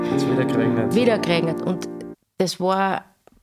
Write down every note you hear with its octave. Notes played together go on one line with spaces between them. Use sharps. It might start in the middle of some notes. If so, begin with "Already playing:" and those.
Already playing: F3 A#3 D4
C#3 G4
C#3 A#3
D4
C3
B2 F3
G4
A#2 A#3
D4
F3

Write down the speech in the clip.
Hat es wieder geregnet? Wieder geregnet. Und das war